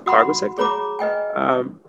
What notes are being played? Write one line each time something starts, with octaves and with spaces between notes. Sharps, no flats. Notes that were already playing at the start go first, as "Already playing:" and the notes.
F#4 F#5 B5 C6
G#4 C#5 A#5 B5 D6
B4 D#5 G5 G#5